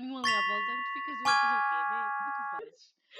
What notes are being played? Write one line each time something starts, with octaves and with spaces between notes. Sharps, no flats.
C#6 A6 B6 F7
G#5 C#6 D6 F6 G#6 D#7